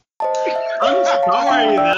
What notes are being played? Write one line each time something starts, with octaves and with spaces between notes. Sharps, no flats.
C5 D#5 A5
E5
C#5 F5
F5 A5
D4 E5 G5
D5 G5 E6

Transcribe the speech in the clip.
I'm sorry that